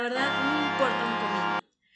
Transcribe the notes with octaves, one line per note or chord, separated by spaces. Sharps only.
G#2 F3 A#3 F4 F5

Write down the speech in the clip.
verdad me importa un comino.